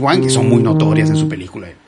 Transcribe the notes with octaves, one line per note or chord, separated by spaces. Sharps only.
C3
D#3